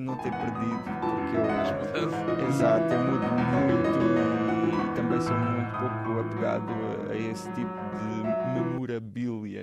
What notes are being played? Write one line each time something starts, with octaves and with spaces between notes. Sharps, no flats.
D#3 A5
G#5
E2
F#5
E2 G#5
B2 D#6
F#3 B5
E2
E3 A5
F#2
E3 E5
D#5
F#2 F#5
E5
G#2 C#5
D#3
E3
G#2
E3 D#5
C#3
E3 E5
E3
G#2 D#5
F#3
E2 D#5
E2
F#2 C#5
E3
E3 D#5
E3 C#5
G#2 D#5
G#2
E3 F#5
E3
B5
E2 C#6
E2
E3 E6
A2 E6
G#2 E6
G#2
A2 D#6
A2
A2 C#6
E3
F#3
F#3
G#2 B5
G#2
D#3
F#3
F#3
F#3
F#3
G#2
F#3
F#3
F#3 E5
F#3
E3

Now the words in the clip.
não ter perdido, porque eu. Nas mudanças. Exato, eu mudo muito e também sou muito pouco apegado a, a esse tipo de memorabilia,